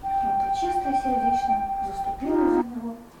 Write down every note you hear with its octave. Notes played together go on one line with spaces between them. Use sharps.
G5
D#4 F4 G4